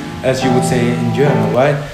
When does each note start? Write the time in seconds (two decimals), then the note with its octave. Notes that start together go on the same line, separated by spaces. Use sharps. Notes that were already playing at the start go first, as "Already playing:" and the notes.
Already playing: E2 D3 A3 F4
0.41 A2 E3 G3 G4
1.26 A2 E3 G3 A4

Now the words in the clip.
as you would say in German, right?